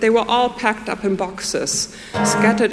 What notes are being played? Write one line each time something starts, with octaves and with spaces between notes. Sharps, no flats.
D3 E3 G#3 A#3